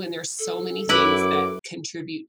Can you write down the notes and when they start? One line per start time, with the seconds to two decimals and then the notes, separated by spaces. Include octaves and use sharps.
0.39 A4
0.89 F#2 E4 B4 D6